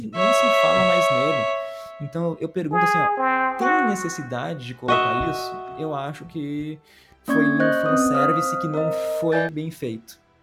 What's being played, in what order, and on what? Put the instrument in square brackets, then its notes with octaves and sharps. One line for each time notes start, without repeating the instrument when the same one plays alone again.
[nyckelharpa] C#5 E5
[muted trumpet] G#4
C4
F#4
[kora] F#4 D#5 E5
[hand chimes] A#3 C#4 D5 C#6 G#6
C5 D#5 C#6 F#6 G6 A#6
C4 B4 D#6
C5 F5 D#6 F6
A#4 D#5
B4 D5 E5 G#5 G6 A6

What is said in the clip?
nem se fala mais nele. Então eu pergunto assim, ó, tem necessidade de colocar isso? Eu acho que foi um fanservice que não foi bem feito.